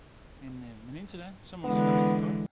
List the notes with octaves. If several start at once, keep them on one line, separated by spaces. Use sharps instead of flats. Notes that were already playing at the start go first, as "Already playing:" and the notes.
D3 E3 G#3 B3